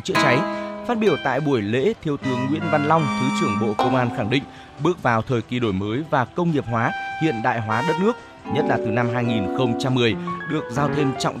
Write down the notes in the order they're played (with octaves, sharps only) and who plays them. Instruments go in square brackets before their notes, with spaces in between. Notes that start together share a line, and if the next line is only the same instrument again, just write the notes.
[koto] G#3 E4
G5
[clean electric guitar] G#2 A#5 [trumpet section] D#5 B5
[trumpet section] B4 C#5 F5
[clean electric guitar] G#3 C6 [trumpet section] C4 A#5 D6
[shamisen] C4 F#4
[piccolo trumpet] G5
A#4
[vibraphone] G#3 B3 C#4 A4 G5 G#5
F#4 G4 D5
B3 C#4 F4 B4 E5 F#5
[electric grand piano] F3
C#6
G#6
B4
D#2
C#3
G4
F5